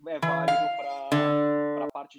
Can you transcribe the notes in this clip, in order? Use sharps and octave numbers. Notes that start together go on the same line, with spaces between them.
E3
F5
D3